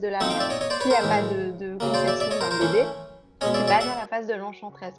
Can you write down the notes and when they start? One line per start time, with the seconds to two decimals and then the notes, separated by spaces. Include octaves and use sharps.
0.20 F3 A3 C4 D#4 E5 F#5
0.30 F5 G5
0.40 D5 E5
0.50 C#5 D#5
0.61 C#5 D#5
0.70 C5 D5
0.81 B4 C#5
0.90 A#4 C5
1.01 A2 E3 G#3
1.80 C#3 F#3 A#3
1.94 C5 D5
2.08 D5 E5
2.20 D5 E5
2.31 C#5 D#5
2.41 A#4 C5
2.51 A#4 C5
2.61 E3 A3 C#4
3.41 B2 G#3 C#4 C#5 D#5
3.54 D5 E5
3.68 D5 E5
3.81 E5 F#5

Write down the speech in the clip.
de la mère. S'il n'y a pas de conception d'un bébé, tu passes à la phase de l'enchanteresse.